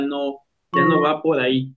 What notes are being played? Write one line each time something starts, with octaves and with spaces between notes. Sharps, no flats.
F3 C#6 A#6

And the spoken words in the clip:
no, ya no va por ahí.